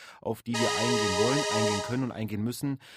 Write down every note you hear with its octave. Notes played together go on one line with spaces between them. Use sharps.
G#4 D#5 A#5 B5